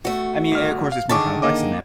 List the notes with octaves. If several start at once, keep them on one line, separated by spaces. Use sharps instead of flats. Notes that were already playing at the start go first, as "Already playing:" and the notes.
A3 F#4
G1 F6
F5
D3 D#3 G#4 A5 C#6 D6
A#3 D#5 D6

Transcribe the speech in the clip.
i mean of course it's more complex than that